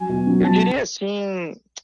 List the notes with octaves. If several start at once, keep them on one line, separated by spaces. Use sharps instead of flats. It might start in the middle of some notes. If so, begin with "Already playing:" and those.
Already playing: F#3 G#5
B2
F#3
F#3 A5